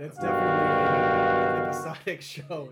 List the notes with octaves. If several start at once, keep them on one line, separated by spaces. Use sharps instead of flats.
B1 G2 D#3 F#4 F5 G5